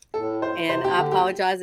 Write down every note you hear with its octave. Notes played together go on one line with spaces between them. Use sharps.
A2 A4
C5
C3 C5
G4
D3 G4
G4